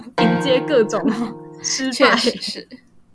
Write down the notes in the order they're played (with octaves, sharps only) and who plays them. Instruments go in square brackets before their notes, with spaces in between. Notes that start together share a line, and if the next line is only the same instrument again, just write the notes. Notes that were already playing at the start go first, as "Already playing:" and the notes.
[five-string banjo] D#3 F3